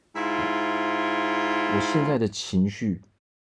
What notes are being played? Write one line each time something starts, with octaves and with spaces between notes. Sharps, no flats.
G#2 E4 F4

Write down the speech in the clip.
哦，我现在的情绪，